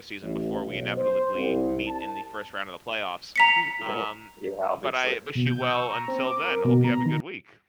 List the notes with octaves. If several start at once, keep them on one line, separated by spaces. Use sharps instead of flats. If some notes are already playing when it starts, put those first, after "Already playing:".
A1
B1
C5
C2
A5
A#5 B6 C#7
B2
G6
E6
C#6
A#5
C4
D6
A#4
B2
A#5
D#3